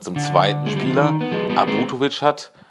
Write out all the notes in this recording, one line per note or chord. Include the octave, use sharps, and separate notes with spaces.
D3
G#3
G3
F3
D#3
B3
F3 G#3
G3 B3
G#3 C4